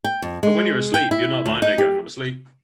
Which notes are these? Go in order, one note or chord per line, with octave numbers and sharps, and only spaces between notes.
G5
F2
G#3
G5
E4
D2
D#4
G4